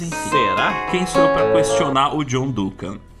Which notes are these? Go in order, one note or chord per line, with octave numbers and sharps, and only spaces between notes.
D#4
C5
G#4
F#4
E3
C#4
A2
A#3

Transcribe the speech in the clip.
enfim. Será? Quem sou eu para questionar o John Duncan?